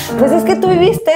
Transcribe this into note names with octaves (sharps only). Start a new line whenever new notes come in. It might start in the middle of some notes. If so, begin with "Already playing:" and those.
Already playing: F2 D3
A#3
A3
D#2 D3 F3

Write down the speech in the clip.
pues es que tú viviste